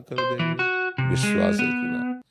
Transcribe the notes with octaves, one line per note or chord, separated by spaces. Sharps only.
C5
E3
F#4
C3
G#3
B3